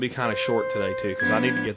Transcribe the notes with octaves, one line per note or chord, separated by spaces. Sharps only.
C5
F3 B3 D4 G#6